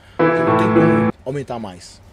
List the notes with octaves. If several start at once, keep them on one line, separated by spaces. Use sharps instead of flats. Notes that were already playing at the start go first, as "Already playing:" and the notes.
E3 E4
A2
E3